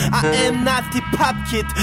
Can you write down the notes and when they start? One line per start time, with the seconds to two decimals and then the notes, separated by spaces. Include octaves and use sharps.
0.23 D#3
0.37 D#3